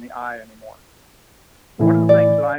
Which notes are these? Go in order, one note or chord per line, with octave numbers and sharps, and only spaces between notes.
A2 E3
D5